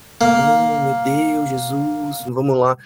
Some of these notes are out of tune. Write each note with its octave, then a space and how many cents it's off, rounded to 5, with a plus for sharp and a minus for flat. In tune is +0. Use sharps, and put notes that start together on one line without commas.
A#3 +5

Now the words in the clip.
Ai, meu Deus, Jesus, vamos lá.